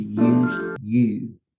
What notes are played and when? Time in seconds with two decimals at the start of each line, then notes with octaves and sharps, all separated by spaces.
0.17 F3 A3 D4 G4
0.43 F4
0.52 G4
0.60 F4 A4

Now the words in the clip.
use you